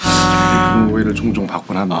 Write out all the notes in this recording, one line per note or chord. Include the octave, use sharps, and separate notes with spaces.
A1 G2 E3 F#3 B3 D4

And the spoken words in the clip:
그런 오해를 종종 받곤 합니다.